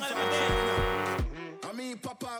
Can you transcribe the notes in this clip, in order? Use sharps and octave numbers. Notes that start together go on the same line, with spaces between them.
G2 F#3 A#4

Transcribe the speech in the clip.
come en el from MT. China.